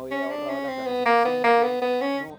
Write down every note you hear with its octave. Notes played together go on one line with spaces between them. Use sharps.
C#4
D4
C#4
C4
B3
A#3
B3
A#3
B3
B3
C#4